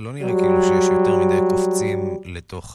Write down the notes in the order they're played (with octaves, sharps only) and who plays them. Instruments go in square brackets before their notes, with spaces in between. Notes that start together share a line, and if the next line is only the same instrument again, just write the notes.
[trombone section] F#3 G3